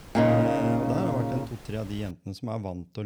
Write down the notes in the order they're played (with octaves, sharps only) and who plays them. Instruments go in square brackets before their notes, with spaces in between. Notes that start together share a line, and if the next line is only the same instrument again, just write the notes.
[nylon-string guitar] A#2 C#3 D#4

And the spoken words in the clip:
Eh, og der har det vært en to-tre av de jentene som er vant til